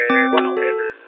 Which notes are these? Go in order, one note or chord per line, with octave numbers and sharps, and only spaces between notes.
C4 D6
F#4
A4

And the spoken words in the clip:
bueno, el,